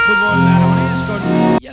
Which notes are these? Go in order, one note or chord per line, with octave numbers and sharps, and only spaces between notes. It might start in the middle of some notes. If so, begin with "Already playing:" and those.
Already playing: A#4
F2 C3 F3 C4
C#3 F3 A#3 D#4 F#4